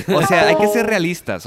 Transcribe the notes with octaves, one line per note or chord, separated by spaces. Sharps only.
G4
F4
G#3
D#4
G#3